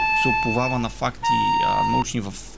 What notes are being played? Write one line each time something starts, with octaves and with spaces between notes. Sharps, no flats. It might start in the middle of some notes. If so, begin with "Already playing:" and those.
Already playing: A5
A#5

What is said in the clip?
се оповава на факти а, научни в